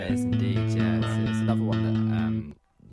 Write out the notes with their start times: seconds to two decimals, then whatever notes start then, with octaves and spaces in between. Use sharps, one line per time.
0.09 A2 B3
0.32 A2
0.56 A2 A3
0.79 A2
1.01 A2
1.26 A2
1.48 A2
1.72 A2
1.95 A2
2.18 A2